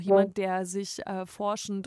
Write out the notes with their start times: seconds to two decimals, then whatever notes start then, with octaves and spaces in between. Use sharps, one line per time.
0.08 G3